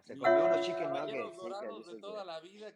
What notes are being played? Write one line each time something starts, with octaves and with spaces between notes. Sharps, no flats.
F4 C#5 E5 F#5 E6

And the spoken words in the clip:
se comió unos chicken nuggets. dorados de toda la vida